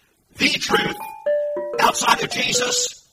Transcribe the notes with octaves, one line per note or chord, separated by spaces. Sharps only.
G#5
A5
D5
F4
A#4
G5
F5
B4